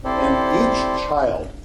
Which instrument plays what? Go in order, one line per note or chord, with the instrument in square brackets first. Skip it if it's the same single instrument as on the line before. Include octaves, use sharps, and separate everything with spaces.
[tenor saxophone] C4 [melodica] E4 G4 A4 [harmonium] C5 D5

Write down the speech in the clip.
and each child,